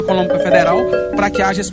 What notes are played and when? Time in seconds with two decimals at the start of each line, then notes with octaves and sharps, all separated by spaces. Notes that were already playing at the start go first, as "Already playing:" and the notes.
Already playing: A4
0.08 C#5 D5
0.19 D5
0.30 D4 C#5
0.40 D5
0.50 D4 C#5 E5
0.65 D5
0.71 F#4
0.79 D5
0.93 B4 D5
1.13 D4
1.35 B4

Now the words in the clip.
Econômica Federal para que haja esse